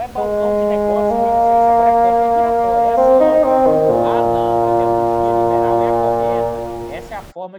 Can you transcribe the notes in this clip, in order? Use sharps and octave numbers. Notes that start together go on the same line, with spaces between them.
G#3
A#3
C4
D#4
C4
D#3
A#2